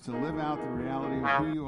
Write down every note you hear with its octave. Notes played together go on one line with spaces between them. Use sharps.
A#3 D#4 G#4
E3
A#3 D#4 G#4
E3
A#3 D#4 G#4
C#3 E3